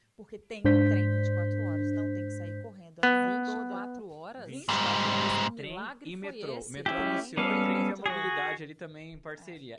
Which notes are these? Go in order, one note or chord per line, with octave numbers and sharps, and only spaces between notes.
G#2 D4 C5 G6 B6
B3
G#2 G3
C#4 E4 G4
G3 B3 C#4 A4 F5
F#4 G#4